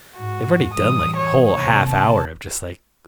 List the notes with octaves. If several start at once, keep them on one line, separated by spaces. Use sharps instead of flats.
G#2 F#4
A2 E3 G3 D#6
C#5
D#2 C3 C#5
A5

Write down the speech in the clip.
they've already done like a whole half hour of just like